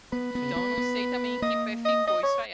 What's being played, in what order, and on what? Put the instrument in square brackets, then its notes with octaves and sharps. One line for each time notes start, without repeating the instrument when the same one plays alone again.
[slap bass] B3 [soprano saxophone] B4
[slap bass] B3
B3
B3
[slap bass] A#3 [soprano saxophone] D#5
[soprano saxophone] D#5
D#5
C#5